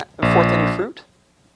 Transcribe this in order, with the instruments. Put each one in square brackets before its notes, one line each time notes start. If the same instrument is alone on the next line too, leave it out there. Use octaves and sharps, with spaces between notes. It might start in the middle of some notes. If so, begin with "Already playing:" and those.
[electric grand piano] A#1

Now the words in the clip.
forth any fruit?